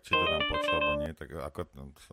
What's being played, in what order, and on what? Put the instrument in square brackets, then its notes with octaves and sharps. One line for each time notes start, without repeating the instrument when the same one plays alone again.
[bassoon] D#3 [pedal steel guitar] C5
[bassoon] G3 [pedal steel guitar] D#5
[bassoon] D4 [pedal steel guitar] D5
[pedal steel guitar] C5
D5
C5
C5